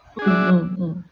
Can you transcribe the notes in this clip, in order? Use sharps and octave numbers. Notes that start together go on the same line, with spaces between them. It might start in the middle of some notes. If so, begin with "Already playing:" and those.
D4 F#4 G#4 D5 E5